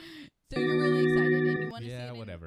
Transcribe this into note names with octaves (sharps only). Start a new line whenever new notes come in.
D#3 B3 F#4 D6 A6 A#6